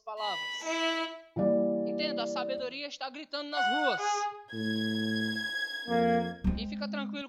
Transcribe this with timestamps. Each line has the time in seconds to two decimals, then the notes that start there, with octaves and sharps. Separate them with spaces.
0.19 B5
0.65 E4
1.36 E3 G3 A#3 D5
3.53 F#5
4.00 G#4
4.53 A2 G#6
5.88 F2 A#3
6.44 G#3 C4